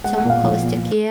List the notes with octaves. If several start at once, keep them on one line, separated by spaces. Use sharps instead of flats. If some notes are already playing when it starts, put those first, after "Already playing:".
G#3 F#5
F#5
A#2
F5
F3
A#2